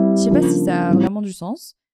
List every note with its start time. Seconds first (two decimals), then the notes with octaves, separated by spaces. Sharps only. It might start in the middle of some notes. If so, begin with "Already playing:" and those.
Already playing: G3 C4 E4 G4
0.30 C#3 F3 A#3 D4
0.88 A2 E3 G3 C4 F4